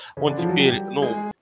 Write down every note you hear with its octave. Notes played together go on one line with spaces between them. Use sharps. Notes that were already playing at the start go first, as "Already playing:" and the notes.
C#3 C#4
D3 D4
F3 F4
F#3 F#4
G3 G4
G#3 G#4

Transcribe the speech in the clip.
он теперь, ну,